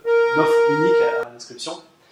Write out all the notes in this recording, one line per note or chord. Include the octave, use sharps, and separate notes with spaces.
A#4